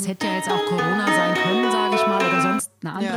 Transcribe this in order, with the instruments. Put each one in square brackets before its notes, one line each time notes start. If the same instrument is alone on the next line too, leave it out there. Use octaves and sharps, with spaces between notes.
[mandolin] D#4
G#4
B3
D#4
F#4
B4
A3
C4